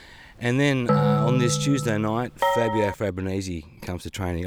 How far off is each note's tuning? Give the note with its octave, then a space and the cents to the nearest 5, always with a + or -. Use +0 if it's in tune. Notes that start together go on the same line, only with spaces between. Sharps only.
D3 +0 E6 -5
C#5 +0 A#5 +0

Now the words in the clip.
And then uh, on this Tuesday night, Fabio Fabrianesi comes to training.